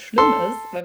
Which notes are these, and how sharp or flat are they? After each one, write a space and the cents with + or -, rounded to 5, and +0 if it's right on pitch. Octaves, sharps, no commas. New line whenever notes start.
A4 +0 C6 +0